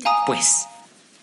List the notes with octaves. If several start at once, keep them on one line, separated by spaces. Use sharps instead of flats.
F5 G#5 A#5 D#6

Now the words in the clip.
Pues,